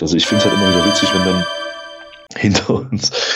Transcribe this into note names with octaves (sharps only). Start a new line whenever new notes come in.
E4 D5 G6